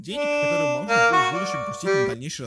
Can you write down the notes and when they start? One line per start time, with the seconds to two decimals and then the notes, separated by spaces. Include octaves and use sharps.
0.12 D4
0.89 A#3
1.12 F#4
1.33 D5
1.85 G3